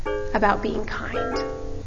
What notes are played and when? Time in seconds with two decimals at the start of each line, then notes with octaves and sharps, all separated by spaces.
0.06 D#4 G#4 C5 D5
1.14 A4 B4 C#5 D5 E5 F5
1.32 C#4 D#4 G4 A4 C5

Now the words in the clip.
about being kind.